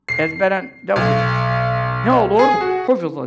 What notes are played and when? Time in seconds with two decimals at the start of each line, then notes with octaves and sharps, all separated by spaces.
0.09 C7
0.96 B1
2.39 G#4
2.61 F#4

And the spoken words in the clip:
Ezberen de okuyacaksın. Ne olur? Hufizâ